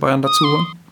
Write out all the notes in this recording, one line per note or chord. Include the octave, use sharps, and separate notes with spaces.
D#6
C6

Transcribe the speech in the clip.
Bayern dazu holen?